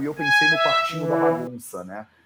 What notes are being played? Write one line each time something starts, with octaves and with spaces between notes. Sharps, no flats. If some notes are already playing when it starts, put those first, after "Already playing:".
G#5
E5
E3